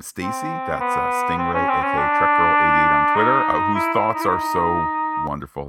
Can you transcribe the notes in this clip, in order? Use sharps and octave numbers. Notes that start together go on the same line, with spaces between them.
C4
B3
C4
C#4
C4
C#4
D4
D#4
E4
E4
D#4
E4
D#4